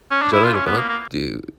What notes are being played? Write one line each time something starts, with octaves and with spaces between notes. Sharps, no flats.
C#4
D4
E4
F4
C#4
B3
A#3
A#3